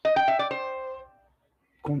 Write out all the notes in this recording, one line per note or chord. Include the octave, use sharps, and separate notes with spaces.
D#5
G5
E5
D5
C5